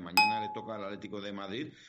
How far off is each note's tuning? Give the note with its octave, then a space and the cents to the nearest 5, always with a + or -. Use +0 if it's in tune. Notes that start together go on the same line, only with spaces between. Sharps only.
G#5 +35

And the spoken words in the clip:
Mañana le toca al Atlético de Madrid